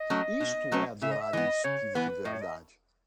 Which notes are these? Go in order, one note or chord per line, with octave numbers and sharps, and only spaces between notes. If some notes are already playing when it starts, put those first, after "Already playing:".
Already playing: D#5
F#3 A3 C#4
B2
F#3 A3 C#4
C#3 E5
D#5
E5
E3 B3 D#5
C#3 C#5
E3 B3 B4
A2 D#5
C#5
D#5